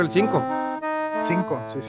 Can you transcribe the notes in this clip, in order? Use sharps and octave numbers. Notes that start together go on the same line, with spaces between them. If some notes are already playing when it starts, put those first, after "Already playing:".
Already playing: A2
C4
D#4
D#4 D#5
A3
A2